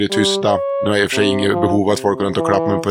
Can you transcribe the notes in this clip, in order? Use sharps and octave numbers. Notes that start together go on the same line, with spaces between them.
G3
C#5
C3
F3
C3
E3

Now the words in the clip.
det tysta. Nu har jag i och för sig inget behov av att folk går runt och klappar mig på